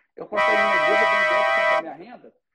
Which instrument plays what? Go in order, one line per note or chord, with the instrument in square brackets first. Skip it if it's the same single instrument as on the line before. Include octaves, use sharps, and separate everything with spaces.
[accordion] D#5 E5 G5 B5 C#6